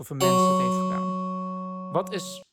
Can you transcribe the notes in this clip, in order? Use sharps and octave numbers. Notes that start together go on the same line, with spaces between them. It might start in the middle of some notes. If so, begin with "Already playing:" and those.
F#3 F#5